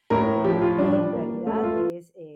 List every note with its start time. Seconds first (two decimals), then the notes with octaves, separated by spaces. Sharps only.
0.10 A2 A#4
0.44 F3 G4
0.61 F4
0.78 G3 D4
1.13 A#3
1.47 A3
1.64 F4